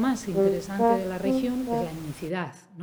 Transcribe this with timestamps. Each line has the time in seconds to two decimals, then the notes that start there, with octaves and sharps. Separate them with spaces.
0.35 G3
0.79 A#3
1.24 C4
1.67 A#3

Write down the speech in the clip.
más interesante de la región es la etnicidad.